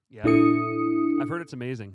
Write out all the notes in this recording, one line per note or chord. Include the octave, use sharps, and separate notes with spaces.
A#2 D4 E4 A4 D#6 C#7